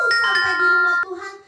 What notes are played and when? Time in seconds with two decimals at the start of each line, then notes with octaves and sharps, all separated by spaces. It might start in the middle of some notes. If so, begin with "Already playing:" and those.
Already playing: F6
0.11 A#6
0.24 C6
0.35 A6
0.60 F6